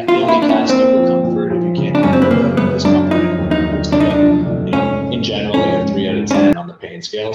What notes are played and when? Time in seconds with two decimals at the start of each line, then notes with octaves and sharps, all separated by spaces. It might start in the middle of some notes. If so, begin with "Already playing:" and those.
Already playing: A#2
0.08 F4
0.15 A#3
0.28 E4
0.42 A#3 D4
0.49 C#4
0.69 A#3 C4
0.96 F3
1.23 A#2
1.50 F3
1.77 C#3
1.95 D4
2.03 F#2 C#4
2.13 C4
2.22 B3
2.30 C#3 A#3
2.57 F#2 B3
2.84 F#2 D4
3.11 F3 D#4
3.38 D#2
3.51 D#4
3.65 D3
3.92 F1 D4
4.00 D#4
4.10 D4
4.19 F3
4.46 F1
4.73 G#2 C#4
5.00 G#2
5.27 G#2
5.54 F3 C#4
5.81 G#2
6.08 G#2
6.31 C#4
6.34 G3 D4